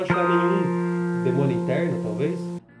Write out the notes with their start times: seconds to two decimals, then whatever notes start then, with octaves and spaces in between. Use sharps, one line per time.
0.10 F3 A#4 C5 D#6